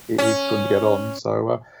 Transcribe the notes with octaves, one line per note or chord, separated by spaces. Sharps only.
C#4